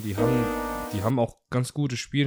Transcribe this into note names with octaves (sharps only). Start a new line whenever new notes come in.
G#1 A#3 B3 D4 D#4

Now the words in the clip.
Die haben, die haben auch ganz gute Spiele.